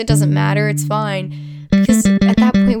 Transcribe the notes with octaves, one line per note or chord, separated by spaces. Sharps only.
D3
G3
A3
G3
G3
A3
G3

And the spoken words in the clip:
It doesn't matter. It's fine. Because at that point,